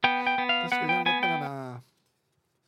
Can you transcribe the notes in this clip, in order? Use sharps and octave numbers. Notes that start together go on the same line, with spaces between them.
B3 G5
G5
B3
F5
B3 F#5
G5
B3 G#5
G5